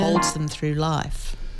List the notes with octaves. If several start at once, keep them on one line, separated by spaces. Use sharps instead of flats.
D#3 A#3 C#4 F4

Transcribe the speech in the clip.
holds them through life.